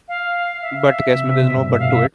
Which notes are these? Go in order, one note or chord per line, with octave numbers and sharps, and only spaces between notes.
F5
E5
E5
C3
C3
B2
G2
A2 E5
F5
E5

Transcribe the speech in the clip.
but me, there's no but to it.